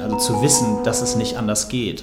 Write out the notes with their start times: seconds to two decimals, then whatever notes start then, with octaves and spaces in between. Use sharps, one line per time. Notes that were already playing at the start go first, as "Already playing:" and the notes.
Already playing: B3
0.12 A#5
0.34 G#5
0.54 A#5